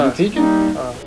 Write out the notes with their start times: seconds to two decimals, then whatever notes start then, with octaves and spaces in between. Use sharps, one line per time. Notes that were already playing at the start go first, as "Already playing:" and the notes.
0.32 G3 A#3 D#4